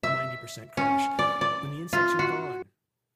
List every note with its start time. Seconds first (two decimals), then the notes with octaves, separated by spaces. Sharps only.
0.03 E5
0.77 C#4
1.19 D5
1.41 D5
1.93 F4
2.19 F#4